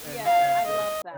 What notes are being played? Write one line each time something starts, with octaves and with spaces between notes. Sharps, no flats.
F5
D#5